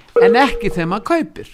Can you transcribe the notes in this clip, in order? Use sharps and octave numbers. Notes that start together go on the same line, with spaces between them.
A#4